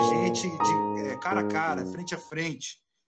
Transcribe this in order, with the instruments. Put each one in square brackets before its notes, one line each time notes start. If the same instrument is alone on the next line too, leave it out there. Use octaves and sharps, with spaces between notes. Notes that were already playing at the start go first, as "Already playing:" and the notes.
Already playing: [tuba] A#2 [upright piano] G#5 C#6
[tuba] G#2 [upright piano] A#5 D#6
[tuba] G#2
F#2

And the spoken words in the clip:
gente de é, cara a cara, frente a frente.